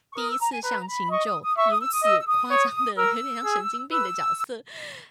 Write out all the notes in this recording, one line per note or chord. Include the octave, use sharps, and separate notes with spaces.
C#6
A#4 D#6
E6
A#5
G#5
B4 A#5
A#5
B5
D#5 C#6
D#6
D#6
E5 C#6
D#6
E6
D#6
D#5 E6
E6
D#6
C#5
A#4 E6
G#4
B4 E6